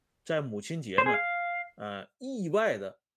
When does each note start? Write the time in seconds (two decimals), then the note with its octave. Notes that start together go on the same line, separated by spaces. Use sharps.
0.98 C5
1.06 G#4
1.14 F5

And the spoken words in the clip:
在母亲节呢，呃，意外的